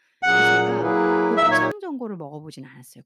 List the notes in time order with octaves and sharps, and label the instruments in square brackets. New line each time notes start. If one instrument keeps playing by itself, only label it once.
[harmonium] A#2 F#3 C#4 G#4 [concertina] F#5
[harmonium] F#3 A#3 E4 G#4 B4
[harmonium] A#2 F#3 A#3 D#4 [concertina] E5
[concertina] C#5